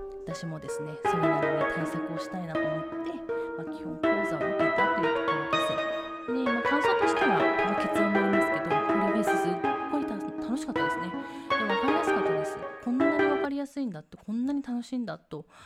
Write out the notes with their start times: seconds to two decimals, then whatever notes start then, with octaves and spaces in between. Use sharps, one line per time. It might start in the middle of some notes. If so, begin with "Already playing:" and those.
Already playing: G4
0.31 C#5
0.68 A#4
1.05 G4 G#4 G#5
1.23 E4 E5
1.42 A#4 D#5
1.61 C#5
1.80 D#4
2.17 C#5
2.55 E4 D#5
2.92 E4
3.29 A#4
3.67 D#4
4.03 E4 G4 E5
4.41 G4 D#5
4.60 E4 E5
4.78 E4 B4 B5
5.03 A#4 A#5
5.15 C#5
5.28 C#5 C#6
5.53 E4 D#5 D#6
5.78 D#5 D#6
5.91 E4
6.28 A#4
6.46 C#5 C#6
6.65 B4 C#5 B5
6.84 A#4 A#5
7.02 E4 G#4 G#5
7.17 G#5
7.21 G4 G5
7.40 E4 C#5 E5
7.59 G#4 G#5
7.78 D#4 D#5
7.96 E4 E5
8.15 G4 B4 G5
8.33 E4 E5
8.52 C#5
8.71 G#4 G#5
8.89 E4 G4 E5
9.08 D#5
9.27 E4 G4 G5
9.64 C#4 G#4 G#5
10.02 D#4
10.38 D#4
10.76 E4 B4 B5
11.14 C#4
11.50 C#5 C#6
11.70 A#4 A#5
11.88 D#4 G#4 G#5
12.07 G4 G5
12.26 G4 D#5
12.62 C#5
13.00 E4 G4 E5
13.19 G4 G5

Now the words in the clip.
私もですね、それなりに対策をしたいなと思って、まあ、基本講座を受けたというところです。で、まあ、感想としては、まあ、結論になりますけど、ゴリフェスすっごい楽しかったですね。で、分かりやすかったです。こんなに分かりやすいんだって、こんなに楽しいんだと、